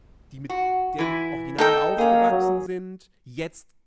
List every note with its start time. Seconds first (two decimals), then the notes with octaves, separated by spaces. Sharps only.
0.50 F#4
0.98 E3 E4
1.58 D#4 A4 G5
1.98 A#3 C#4 G#4
2.30 F#3